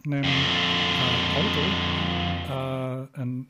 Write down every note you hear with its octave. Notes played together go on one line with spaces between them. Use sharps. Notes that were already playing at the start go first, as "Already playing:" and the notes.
F2 D3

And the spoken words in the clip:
einem äh, Auto äh, ein,